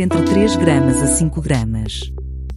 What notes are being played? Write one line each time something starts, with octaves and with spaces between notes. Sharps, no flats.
C4 D4 E4 B4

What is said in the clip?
entre 3 gramas a 5 gramas.